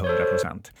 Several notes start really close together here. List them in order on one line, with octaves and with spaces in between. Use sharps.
C#5 C5 A4